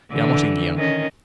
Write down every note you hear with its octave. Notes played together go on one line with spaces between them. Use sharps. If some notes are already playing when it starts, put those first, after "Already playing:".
D3 E3
D#3 C#4 D#5